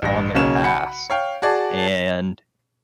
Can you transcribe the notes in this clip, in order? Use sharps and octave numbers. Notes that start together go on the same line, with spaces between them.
A1 G2 A#6
B1 C#3 A#3 C#4 E7
F#5 B5 C#7
C#5 F5 G5
F#4 G#4 D5 A5